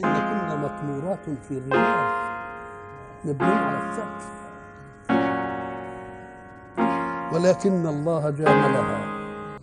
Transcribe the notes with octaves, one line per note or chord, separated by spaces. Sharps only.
F3 G#3 C4 F4 C5
A#3 F4 G#4 C5
F3 G#3 C#4 F4
A#2 F#3 C#4 F#4
F3 A#3 C#4 F4
D#3 G#3 C#4 G#4 C5